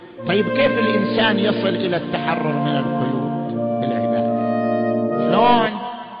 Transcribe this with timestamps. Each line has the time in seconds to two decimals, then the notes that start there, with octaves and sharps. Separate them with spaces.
0.19 A#2 A3 D4 C5
1.01 A#4
1.83 D3 F3 A#3 C5
3.46 A#2 A3 D4 F4 D5
4.28 D#5
5.09 D3 G3 A#3 D4 F4 D#5